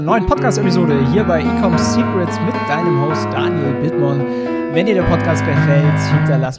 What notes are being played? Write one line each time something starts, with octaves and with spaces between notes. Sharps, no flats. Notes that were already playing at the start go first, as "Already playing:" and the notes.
F#3
C#3
A#3
E2
E2
A#3
G#2
G#2
A3
A3
F3
G#2
A#2
B3
A#2
B3
E4
B3
G#1
G#1
D#3
G#1
D#3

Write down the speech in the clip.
neuen Podcast-Episode hier bei Ecom Secrets mit deinem Host Daniel Bittmann. Wenn dir der Podcast gefällt, hinterlass